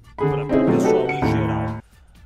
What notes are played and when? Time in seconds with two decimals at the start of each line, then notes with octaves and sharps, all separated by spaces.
0.18 D3 G#4 B5
0.49 C4 C#4 D#4 E4 G#4
0.67 B2 F#3 A3 C4 F4 G4
0.82 D#4 F#4 G4 A4 B4
1.05 F#5 C#7
1.22 D#2 A2